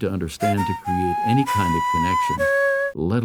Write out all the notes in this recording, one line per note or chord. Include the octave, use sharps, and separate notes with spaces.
F5
A#5
G#5
B5
C#5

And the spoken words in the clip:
to understand to create any kind of connection let